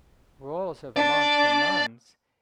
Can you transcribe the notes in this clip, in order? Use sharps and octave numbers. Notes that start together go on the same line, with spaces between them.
D4 D5